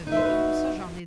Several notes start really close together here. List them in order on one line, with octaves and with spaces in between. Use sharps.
D#4 E5 C5 B4 F#4